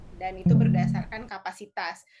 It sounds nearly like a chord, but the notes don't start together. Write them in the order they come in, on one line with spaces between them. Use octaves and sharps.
F3 C#3 A3